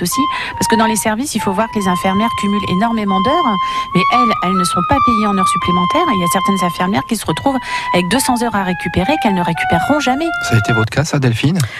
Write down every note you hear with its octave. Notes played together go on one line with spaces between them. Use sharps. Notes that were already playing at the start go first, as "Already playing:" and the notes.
C6
B5
A#5
A5
B5
C6
C6
C6
C#6
D6
D#6
E6
D#6
D6
D#6
D6
C6
B5
A5
G#5
G5
A5
F#5
F5
F5
F5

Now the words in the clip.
aussi, parce que dans les services, il faut voir que les infirmières cumulent énormément d'heures, mais elles, elles ne sont pas payées en heures supplémentaires. Il y a certaines infirmières qui se retrouvent avec 200 heures à récupérer qu'elles ne récupéreront jamais. Ça a été votre cas, ça, Delphine?